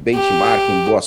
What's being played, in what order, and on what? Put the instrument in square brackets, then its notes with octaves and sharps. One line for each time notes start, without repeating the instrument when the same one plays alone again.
[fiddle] G4